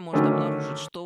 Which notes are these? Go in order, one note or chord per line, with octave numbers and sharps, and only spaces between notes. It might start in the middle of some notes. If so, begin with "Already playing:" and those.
D3 D#3 F#3 A3 C#4